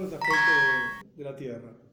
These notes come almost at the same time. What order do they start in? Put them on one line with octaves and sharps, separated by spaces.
A#5 B6 A#6 C#6 G#6